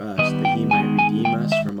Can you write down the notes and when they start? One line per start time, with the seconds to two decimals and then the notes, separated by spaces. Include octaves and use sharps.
0.18 D#3 G3 B3 D#5
0.45 G5
0.71 D#3 G#3 B3 G#5
0.99 G#5
1.25 D#3 G#3 G5
1.52 E5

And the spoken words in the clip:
us, that he might redeem us from